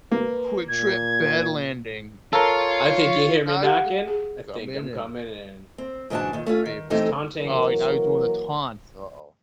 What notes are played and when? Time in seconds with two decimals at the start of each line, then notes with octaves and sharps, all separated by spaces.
0.11 A#3 B4
0.68 A#2 G#6
2.33 F4 A4 A#4 C#5
3.63 G4 F5 F#5
4.07 G#4
5.78 C4
6.10 G#2 C#3 E3 D4 F#4 A5
6.33 A#2 D#3
6.46 A3 C#4 F4
6.66 D#3
6.90 E3 A3 C4 D#4 G4 A4
7.38 E3 F#3 A#3 A#4